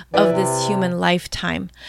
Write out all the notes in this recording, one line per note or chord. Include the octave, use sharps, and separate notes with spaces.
E3 E4 B4 D5
C3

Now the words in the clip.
of this human lifetime.